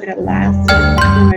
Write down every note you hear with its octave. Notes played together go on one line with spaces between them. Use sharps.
F1 G3
D2 D5 G5 F6
F#2 G3 C6 G6